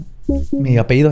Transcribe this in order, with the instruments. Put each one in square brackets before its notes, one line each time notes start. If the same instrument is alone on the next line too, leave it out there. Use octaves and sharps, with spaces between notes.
[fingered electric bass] C#2 C#4
C#4
C#3